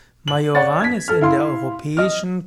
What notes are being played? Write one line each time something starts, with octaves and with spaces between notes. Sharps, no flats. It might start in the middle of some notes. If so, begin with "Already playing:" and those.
F#7
C#5 D5 F#5 A6
G#6 B6
A4 F6
E4 F5 C6
D#5 F6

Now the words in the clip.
Majoran ist in der europäischen